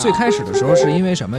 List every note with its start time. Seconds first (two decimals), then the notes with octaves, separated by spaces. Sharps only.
0.08 A#5
0.27 G#4
0.53 G4
0.67 C5 F5
0.80 G4 A4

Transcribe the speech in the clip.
最开始的时候是因为什么？